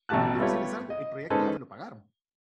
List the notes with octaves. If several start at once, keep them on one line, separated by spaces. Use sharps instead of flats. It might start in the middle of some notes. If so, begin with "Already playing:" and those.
A1 B2 A3 G4 A5 F#6
G3 A3 B3 F4 G4 C#5
D#5
G#3 C#4 D#4 A4 B4 C5